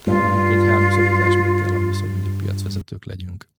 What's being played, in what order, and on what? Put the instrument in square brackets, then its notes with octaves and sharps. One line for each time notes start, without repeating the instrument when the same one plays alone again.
[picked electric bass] G2 [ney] F4